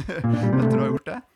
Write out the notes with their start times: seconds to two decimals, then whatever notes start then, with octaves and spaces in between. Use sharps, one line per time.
0.24 A#2
0.33 D4
0.43 G3
0.53 C3
0.62 A3